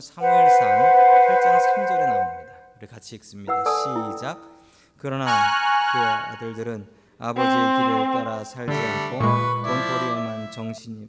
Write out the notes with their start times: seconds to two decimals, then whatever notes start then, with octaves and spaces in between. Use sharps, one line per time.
0.21 B4 C5 F#5
3.47 E4 B4 F#5 E6
3.66 A4 D5 G#5 A5 D#6 E6
3.96 E4 G5
5.25 G#5 A#5 C#6 F6 F#6
7.36 C4
8.68 D3 G3 A3 D4
9.20 A#2 G#3 B4 C#6
9.63 F3 E4 D5
10.16 E5